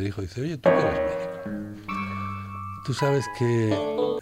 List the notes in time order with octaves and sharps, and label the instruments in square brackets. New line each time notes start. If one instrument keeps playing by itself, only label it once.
[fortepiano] F2 D#3 [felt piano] C#5
[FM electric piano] G#2
G2 C#6 D6 E6
G#5 B5
D3 A3 D4
A3 B3